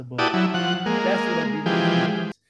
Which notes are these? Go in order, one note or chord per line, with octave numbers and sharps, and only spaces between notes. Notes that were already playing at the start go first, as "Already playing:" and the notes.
E4 F#4 G4 D5 A5 D#6
F#3 E4
F3 F#5
G#3 A#3
E3 F3 G#3 G4